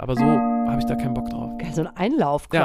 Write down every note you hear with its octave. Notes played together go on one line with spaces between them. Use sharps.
A#3 D4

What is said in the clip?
Aber so habe ich da keinen Bock drauf. Geil, so ein Einlauf Ja.